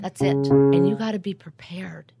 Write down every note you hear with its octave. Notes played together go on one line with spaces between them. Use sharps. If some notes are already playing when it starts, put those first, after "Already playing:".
C#3
C#3